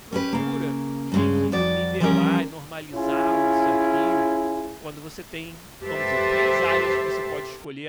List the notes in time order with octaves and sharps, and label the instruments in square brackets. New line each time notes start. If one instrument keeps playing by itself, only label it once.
[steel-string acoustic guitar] C#4 G4 B4
C#3 A#3
G2 C#3 G#3
F2 F#4 D5
E3 F3 G3 B3 C#4 A#4
[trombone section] C#4 E4 F4 G#4
[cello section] G4 A4 B4 C5 E5